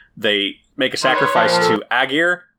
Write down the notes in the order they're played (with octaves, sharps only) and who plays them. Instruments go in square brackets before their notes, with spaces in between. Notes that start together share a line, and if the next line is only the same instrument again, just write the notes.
[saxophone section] D#3 [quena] C6
[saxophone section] B4 C#5
[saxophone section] A#2 F3 [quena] A5
[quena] A4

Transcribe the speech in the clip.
they make a sacrifice to Agir,